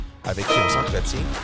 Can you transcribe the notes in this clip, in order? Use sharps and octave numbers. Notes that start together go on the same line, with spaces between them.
E4 A#4 D#5